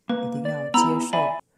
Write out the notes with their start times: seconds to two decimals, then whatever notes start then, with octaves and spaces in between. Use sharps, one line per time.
0.09 A#3 B4
0.45 D5
0.74 B3 E4 A#5 B5 E6
1.13 D5 E5 G#5 B5